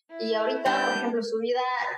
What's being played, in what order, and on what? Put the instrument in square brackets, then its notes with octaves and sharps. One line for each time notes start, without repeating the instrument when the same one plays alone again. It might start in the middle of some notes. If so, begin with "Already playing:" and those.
[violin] E4
[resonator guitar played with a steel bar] G3 B3 D4 [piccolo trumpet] G6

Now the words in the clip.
y ahorita, por ejemplo, su vida,